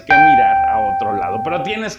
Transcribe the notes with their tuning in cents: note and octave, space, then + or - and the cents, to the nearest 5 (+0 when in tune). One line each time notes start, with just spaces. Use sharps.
G5 -5